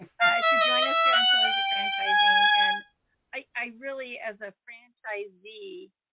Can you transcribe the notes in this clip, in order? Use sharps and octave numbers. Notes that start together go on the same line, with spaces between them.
F5
E5
D#5
E5
F#5
G5
G#5